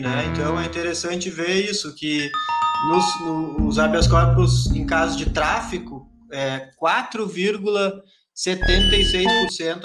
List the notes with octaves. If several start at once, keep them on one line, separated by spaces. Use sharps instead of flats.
B2
E2
A6
D#6
A#5
D#6
A#5
G#5
A3 D4
B1
G#3 C#4
A#3
D#1 G#6
F#7
A#3 A5